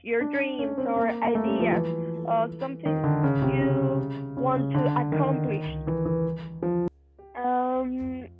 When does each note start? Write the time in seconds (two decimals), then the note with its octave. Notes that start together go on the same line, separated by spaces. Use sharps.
0.21 D4
0.59 C#4
0.78 C4
0.96 A#3
1.24 A#3
1.35 A3
1.47 G3
1.60 F3
1.72 E3
2.86 D#3
3.04 D3
3.23 C#3
3.42 C3
3.61 C#3
4.37 C#3
4.56 C#3
4.74 D3
5.12 D#3
5.87 E3
6.05 E3
6.63 F3